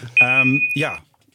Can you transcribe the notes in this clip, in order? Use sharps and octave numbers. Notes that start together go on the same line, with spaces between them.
D#7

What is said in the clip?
Ehm, ja,